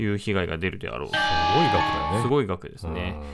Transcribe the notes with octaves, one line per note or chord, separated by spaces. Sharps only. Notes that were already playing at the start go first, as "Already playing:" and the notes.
D#3 D5 G#5 G6
A5 C#6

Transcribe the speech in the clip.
いう被害が出るであろうと、すごい額だよね。すごい額ですね。